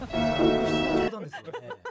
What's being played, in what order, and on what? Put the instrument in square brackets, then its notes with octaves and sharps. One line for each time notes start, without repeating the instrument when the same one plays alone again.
[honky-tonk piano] D#2 [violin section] E5
[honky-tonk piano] D#3 A3 D#4 F#4
[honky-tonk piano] D#2 [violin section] E5
[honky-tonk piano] D#3 A3 D#4 F#4